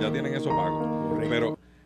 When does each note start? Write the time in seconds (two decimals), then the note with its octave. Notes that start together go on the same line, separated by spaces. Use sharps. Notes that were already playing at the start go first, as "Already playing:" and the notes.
Already playing: D#3 A#3
0.19 D#3
0.50 D#3 A#5
0.80 A#3
1.11 D#3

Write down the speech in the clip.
ya tienen eso pago. Correcto. Pero